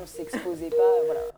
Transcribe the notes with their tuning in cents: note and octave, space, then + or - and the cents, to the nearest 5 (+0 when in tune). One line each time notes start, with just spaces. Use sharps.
A#4 +5
A#4 +25